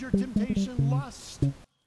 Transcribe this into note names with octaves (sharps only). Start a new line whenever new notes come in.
G3
G#3
G#3
G3
C#3
C#3